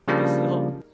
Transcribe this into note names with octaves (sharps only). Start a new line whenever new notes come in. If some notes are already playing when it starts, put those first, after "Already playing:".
C#3 F3 G3 A#3 D4